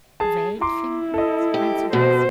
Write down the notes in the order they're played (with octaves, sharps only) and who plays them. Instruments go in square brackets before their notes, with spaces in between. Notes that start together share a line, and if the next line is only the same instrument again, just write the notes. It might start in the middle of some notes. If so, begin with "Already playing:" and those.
[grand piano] G#4 A5
[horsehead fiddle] E4 [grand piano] A#5 C6 D6
[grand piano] A4 D#5
[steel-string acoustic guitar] G4
[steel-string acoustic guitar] B2 [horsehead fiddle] C5